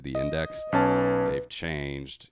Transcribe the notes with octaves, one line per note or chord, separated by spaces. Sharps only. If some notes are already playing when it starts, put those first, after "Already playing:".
D#5
B1 C#4 B4 A5